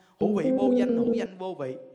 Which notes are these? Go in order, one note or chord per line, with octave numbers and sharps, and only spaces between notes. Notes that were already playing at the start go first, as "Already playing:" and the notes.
G#3
C4
C4
B3
A#3
A#3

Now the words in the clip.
hữu vị vô danh hữu danh vô vị.